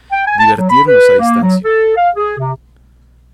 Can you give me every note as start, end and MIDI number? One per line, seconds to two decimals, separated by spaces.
0.12 0.26 79
0.26 0.35 80
0.39 0.50 81
0.57 0.66 54
0.69 0.81 83
0.87 1.18 71
1.19 1.39 58
1.42 1.55 54
1.64 1.93 69
1.96 2.08 77
2.15 2.34 68
2.39 2.53 48